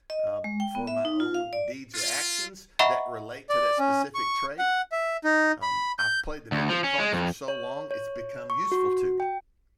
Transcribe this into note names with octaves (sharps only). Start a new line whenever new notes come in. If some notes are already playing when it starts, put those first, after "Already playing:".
D#5
G#3
G5
B3
E5
D#4
F4
F5
D5
F4
D#5 E5 F#5 A#5 B5 C#6
D5
C#4
C#6
F#5
E5
D#4
B5
G6
D2
F3
C#4
G#3
F2
C#5
C#5
C#6
F#4
G5